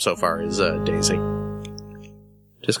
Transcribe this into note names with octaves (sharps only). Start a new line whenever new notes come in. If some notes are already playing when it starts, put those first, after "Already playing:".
G#1 G#3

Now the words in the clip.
so far is uh, Daisy. Just